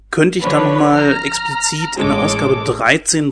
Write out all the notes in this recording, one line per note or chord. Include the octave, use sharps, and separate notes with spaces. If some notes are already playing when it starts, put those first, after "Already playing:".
D3 F3 D4 B4 C#5
A#5 F6
A1 G#3 A4 C#5 D6